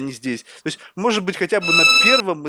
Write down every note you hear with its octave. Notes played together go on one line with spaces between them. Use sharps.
E6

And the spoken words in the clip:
не здесь? То есть, может быть, хотя бы на первом